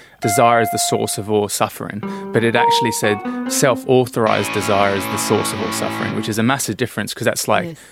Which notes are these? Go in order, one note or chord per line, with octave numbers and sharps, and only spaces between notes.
F5
G3
A3
A#4
F#4
B3
C4
A2 C#4